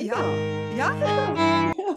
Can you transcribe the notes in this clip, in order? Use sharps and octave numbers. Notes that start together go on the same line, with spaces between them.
G#2 D#3 A#4
G#2 D#3
G#4
G2 E3 E4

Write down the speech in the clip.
ja. Ja? ja?